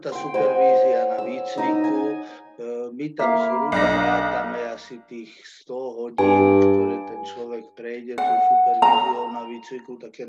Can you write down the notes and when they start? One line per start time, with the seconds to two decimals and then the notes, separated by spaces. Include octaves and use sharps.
0.12 G5 C6
0.34 C5 D#5 F#5 G#5
0.69 C#5
1.18 E6
1.58 D#4 D#5 D#6
1.84 G#5
3.19 A#3 E5 F5 B6
3.40 B5
3.72 B1 D4 D#5 A#6
6.18 G2 G#5
8.18 F#5
8.82 A#5